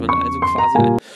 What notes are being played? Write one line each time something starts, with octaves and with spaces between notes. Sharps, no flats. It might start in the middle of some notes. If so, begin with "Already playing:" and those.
Already playing: E2 C#3 F3 C4
C#6
C6
A#5
A#2 G3 A#3 G#5